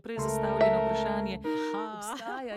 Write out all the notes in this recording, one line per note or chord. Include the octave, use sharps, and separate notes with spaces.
C#2 A3 A4 A#4 C6
E5
D#4 A#4